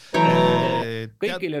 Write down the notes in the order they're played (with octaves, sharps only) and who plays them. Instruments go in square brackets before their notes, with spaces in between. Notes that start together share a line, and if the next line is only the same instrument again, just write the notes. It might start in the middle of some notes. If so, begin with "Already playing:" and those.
[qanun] E3 C#5 G5 [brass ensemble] F#3 A3 B4 [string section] A#5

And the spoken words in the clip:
et eee, kõigil tead...